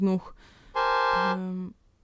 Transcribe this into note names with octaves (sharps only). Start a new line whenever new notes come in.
G4 A#4 C5 G#5 A5 C6